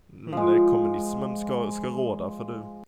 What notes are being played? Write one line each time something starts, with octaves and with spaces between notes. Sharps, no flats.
F3 G#3